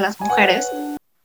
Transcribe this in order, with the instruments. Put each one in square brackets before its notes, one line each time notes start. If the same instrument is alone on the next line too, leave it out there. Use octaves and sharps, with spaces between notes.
[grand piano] G#5
[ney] B4 [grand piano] F#5
[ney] C#5
B4
D4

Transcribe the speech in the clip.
las mujeres,